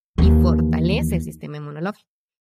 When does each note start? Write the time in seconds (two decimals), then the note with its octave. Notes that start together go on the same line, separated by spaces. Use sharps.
0.18 D#2 E3